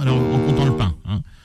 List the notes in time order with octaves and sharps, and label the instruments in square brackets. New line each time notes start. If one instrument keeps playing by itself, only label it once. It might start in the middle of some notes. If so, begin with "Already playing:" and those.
[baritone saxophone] D#2